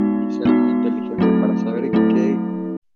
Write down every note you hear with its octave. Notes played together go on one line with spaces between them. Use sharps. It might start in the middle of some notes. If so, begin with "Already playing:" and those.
Already playing: G#3 B3 D#4 F#4
G#3 B3 D#4 F#4
F#3 A3 C4 E4 A4
F#3 A3 C4 E4 A4